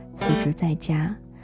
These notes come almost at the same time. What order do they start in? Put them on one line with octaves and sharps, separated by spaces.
G3 A#3 A3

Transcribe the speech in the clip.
辞职在家，